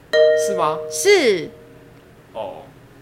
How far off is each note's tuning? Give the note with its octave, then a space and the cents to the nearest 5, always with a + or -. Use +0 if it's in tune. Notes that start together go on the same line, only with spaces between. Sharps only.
A#4 +0 D#5 -5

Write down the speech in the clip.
是吗？是，哦，